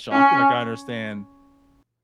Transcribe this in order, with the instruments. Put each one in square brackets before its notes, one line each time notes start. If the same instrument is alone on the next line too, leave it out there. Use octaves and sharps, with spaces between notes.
[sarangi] C#4